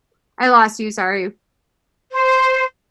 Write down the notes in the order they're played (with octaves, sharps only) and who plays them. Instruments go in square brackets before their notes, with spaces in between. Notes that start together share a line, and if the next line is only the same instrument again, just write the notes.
[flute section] C5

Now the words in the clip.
I lost you. Sorry.